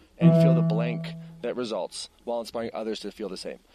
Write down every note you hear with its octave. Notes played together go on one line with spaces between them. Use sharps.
E3